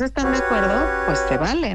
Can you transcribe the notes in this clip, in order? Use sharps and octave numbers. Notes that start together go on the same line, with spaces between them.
C#4 F#4 G4 B4 C#5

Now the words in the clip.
están de acuerdo pues se vale,